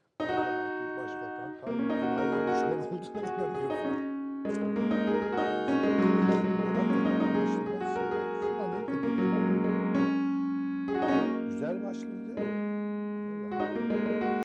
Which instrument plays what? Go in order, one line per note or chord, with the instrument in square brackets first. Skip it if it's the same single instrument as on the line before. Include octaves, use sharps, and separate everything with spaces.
[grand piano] D#4
F#4
D#4
A#3
C#4
D#4
F#4
A#4
G#4
F#4
G#4
G#4
F#4
G#4
G#4
D#4
C#4
G#3
G#3
A#3
D#4
G#4
A#4
G#4
F#4
D#4
C#4
G#3
F#3
G#3
F#3
G#3
F#3
G#3
A#3
C#4
D#4
D#4
G#4
G#4
F#4
A#4
G#4
G#4
A#4
C#4
A#3
F#3
G#3
F#3
G#3
A#3
C#4
G#4
F#4
D#4
C#4
A#3
G#3
F#4
D#4
A#3
G#3
G#3
F#4